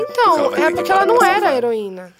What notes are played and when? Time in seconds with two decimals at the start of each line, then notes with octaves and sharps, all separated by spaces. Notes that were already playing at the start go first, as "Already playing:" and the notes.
Already playing: D5
0.09 B4
0.26 F4
0.41 B4
0.57 F4 C5
0.73 B4
0.79 D5
0.89 B4
1.00 E5
1.05 F4
1.20 F4 G5
1.36 F4